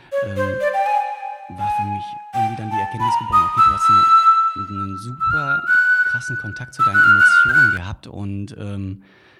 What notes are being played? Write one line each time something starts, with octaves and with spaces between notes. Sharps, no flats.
C#5
C5
D5
G5
G#5
G#5
G5
A5
B5
A#5
D#6
E6
E6
E6
F6
F#6
E6
F#6
F6
F#6
F6
G6
F#6